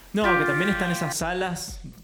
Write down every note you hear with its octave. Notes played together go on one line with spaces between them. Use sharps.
F4 G4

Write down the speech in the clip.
No, que también están esas salas